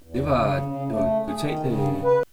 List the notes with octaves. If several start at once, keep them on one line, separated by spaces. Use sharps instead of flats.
E2
C#3
C#3
A3
G#4
D#3
C#3
B4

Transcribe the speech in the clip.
Det var, det var totalt... Øh,